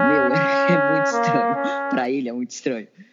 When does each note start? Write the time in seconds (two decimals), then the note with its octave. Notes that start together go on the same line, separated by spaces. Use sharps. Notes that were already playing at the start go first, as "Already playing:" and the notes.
Already playing: C#4
0.30 C#4
1.12 A#3
1.55 C#4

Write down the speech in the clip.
Meu, é, é muito estranho. Pra ele é muito estranho